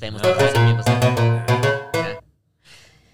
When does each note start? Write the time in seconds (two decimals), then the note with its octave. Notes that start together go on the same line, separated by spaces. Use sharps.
0.24 F#3
0.39 C#3
0.55 A#2
0.86 B2
1.02 B2
1.17 A#2
1.48 B2
1.63 C#3
1.94 E3